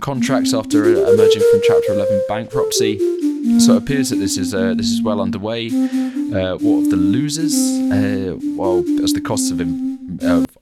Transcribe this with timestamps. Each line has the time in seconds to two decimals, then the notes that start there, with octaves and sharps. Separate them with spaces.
0.16 A#3
0.26 C4
0.71 D4
0.84 F4
0.95 G4
1.06 A#4
1.17 A4
1.39 A#4
1.63 A#4
1.86 C5
2.53 A4
2.75 G4
2.99 F4
3.21 D4
3.43 A#3
3.88 C4
4.11 D4
4.34 C4
4.56 A#3
5.70 C4
5.93 C4
6.15 D4
6.60 D4
7.40 D4
7.51 C4
8.41 D4
8.64 F4
8.86 D4
9.31 C4
10.21 C4